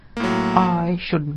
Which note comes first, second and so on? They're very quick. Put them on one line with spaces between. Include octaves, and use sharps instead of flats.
A#3 A2 F#3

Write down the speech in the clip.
I shouldn't